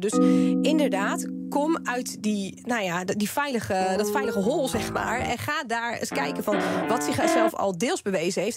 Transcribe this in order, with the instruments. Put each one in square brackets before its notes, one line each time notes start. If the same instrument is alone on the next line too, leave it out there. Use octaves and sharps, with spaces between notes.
[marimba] F#3 C4 D#4 B4 D#6
[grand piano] G3
G#3
A#4
E3
A1
G#1
D#2
[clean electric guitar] F2
F3 F#3 C#4 D4
D3
E4 E5 F5